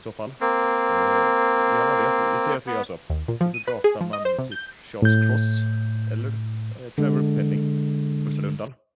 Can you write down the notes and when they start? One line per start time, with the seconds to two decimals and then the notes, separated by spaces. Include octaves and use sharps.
0.41 A#3 C4
2.67 B3
3.10 D#2
3.28 A#2
3.41 F3
3.54 D#7
3.67 B4
3.84 G#4
4.01 F3
4.13 D#5
4.25 C5
4.39 C3
4.52 G6
5.02 A2 G6
6.98 D3 G#3